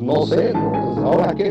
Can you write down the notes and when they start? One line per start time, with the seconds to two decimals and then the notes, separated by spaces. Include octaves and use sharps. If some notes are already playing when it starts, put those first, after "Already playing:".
0.12 A1 A2 G#3
0.54 A1 A2 G#3 A5
0.74 G#5
0.96 D#2 C#3 F#3 A3 D#4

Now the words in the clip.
no sé, ¿no? Pues, ahora qué,